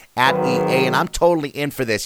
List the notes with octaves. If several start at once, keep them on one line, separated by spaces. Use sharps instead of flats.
G#1 G#2 D#3 F#3 B4